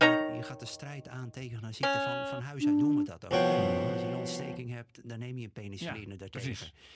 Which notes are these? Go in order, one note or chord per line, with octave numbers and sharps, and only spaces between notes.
D#3 D#4 C#5 A#5
C#4
D4
C2 B2 F3 C#5 F#5 G5